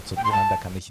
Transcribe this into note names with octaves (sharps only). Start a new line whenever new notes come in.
G5
C6
A5